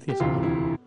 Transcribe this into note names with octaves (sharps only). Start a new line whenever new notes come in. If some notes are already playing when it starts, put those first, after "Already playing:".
G4
E1 D2 C3 E3 F4
E4